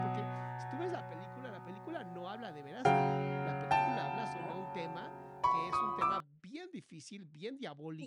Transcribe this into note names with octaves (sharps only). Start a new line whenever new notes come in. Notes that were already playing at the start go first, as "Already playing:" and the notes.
Already playing: B2 F#3
C#3 F#3 F5 G5
G5 A5
B5 C#6
C#6 D#6
D6 E6